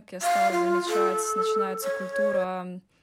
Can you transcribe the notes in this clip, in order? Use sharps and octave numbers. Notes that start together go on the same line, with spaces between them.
F5
F4
A4
C#5